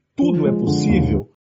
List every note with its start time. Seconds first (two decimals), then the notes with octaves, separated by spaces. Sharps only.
0.22 F3
0.45 G#3
0.67 D3
0.89 D#2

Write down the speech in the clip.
tudo é possível,